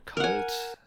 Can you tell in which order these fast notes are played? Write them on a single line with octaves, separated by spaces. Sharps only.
A#4 F#5 G#5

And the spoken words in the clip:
kalt,